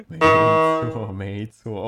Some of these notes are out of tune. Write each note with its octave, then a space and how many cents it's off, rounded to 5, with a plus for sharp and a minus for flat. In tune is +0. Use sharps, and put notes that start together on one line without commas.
D#3 +45